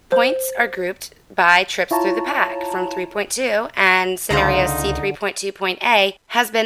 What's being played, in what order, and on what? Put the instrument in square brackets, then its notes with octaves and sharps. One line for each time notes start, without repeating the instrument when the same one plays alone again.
[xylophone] C5
[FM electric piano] E4 F4 C#5 A5 A#5
[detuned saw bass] C#2 [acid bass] D3 [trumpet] D#4 [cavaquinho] C5 F5 A#5